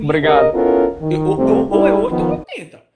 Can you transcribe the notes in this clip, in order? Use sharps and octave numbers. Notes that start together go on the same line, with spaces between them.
D2 C#3 G4 A#4 D#5
B3 C#4 E4 F4 A4 A#4
D#3
F2 C3 G3 A3 C4
G3 D#4 E4
D#3 F3 B3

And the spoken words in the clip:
Obrigado. Eu, ou, ou, ou, é 8 ou 80.